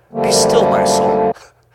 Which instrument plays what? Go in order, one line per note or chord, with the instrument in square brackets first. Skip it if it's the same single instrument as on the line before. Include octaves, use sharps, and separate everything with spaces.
[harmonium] F#2 D3 F3 G3 A3 A#3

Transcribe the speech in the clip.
Be still, my soul.